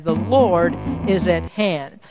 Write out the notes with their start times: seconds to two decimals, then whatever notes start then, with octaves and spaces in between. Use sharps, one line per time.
0.08 A3
0.15 G2 G#3 A#3
0.39 A3 B3
0.51 G#1
0.62 B3 C#4
0.86 E2 B3 C#4
1.04 A3 B3
1.21 E2 G3 A3